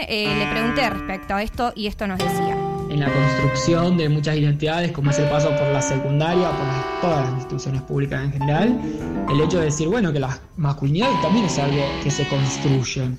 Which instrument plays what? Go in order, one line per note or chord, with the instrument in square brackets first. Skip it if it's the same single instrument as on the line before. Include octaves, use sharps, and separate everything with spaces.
[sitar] D3
[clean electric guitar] D2 F3 [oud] G4
[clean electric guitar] C#2 C3 [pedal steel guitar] C4 D#5 D6 [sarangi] C5
[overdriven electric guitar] C#4 D5
[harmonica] E4 F#4 G4
[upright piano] A5
A3
D3
D#3
E2
G2
C6
F2
[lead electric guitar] E2 C3 [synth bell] B5
[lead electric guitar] E3 G#3
F#4
C#2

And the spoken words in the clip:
eh, le pregunté respecto a esto y esto nos decía. En la construcción de muchas identidades, como es el paso por la secundaria o por todas las instituciones públicas en general, el hecho de decir, bueno, que la masculinidad también es algo que se construye.